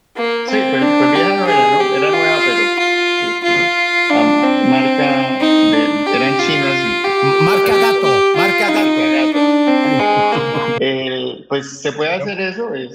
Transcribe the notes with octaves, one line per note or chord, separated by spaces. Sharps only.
A#3
C4
D4
G4
G#4
G4
F4
F4
F4
D4
C4
D#4
D4
G4
F4
G4
G4
G4
F4
D#4
D4
C4
G#3
A#3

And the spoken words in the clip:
Sí, pues, pues vieja no era, ¿no? Era nueva, pero eh, marca de, eran chinas y pues... Marca gato, marca gato. Marca gato. pues se puede hacer eso,